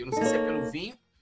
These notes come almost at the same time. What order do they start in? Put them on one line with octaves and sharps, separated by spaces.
A4 D#4 A#3 C#5